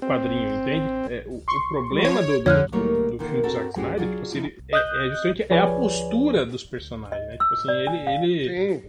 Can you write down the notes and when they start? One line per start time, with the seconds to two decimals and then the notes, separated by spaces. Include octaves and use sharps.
0.02 C4
1.48 C6 C#6
2.05 C#5
2.46 F2 D3 C#5 F6 F#6
2.72 D#3 F#3 G3 A3 A#3 C#5
3.19 A#2 D3 D#3 A#3
3.43 C4 D4 F#4 A4 A#4
3.75 G2 G#3 B3 C#4 F#4 G4
3.97 F#3 D4 F4 G#4 D5
4.32 F3 D#4 E4
4.73 D#5 D#6 F#6 G6
5.51 F3 G#4 B4 C#5 D5 G#5
7.12 D#5
7.40 E6
7.68 D5
7.87 G#5
8.07 F5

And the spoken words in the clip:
quadrinho, entende? É, o, o problema Uhum. do, do, do, do filme do Zack Snyder, tipo assim, ele, é, é justamente é a postura dos personagens, né? Tipo assim, ele. ele Sim.